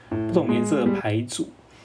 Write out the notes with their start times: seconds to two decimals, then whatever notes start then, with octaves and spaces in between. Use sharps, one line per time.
0.11 A2
0.49 G#3
0.86 G3